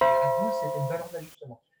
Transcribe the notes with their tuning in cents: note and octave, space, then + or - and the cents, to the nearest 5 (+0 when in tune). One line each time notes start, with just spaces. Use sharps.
C5 +0 E5 +35 B5 -40